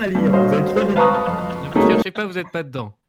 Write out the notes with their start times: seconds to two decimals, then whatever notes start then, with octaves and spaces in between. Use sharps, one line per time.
0.15 G2
0.33 F#4 C5 C#5 D#5 F5
0.76 C#2 C5
0.96 B4 F5 A5 A#5 C#6 D#6
1.27 F2
1.75 A3 A#3 C#4 D#4 F#4 G#4